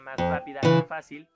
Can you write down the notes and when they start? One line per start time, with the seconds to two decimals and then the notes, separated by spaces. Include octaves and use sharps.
0.18 F2
0.63 C#3 E3